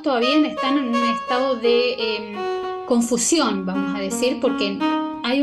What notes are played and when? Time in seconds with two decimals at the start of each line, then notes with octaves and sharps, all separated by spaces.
0.22 D#5
0.57 C#5
0.93 C#5
1.28 C#5
1.64 G#4
1.99 A#4
2.34 F#4
3.39 C#4
3.75 C#4
4.11 A#3
4.46 C#4
4.81 D#4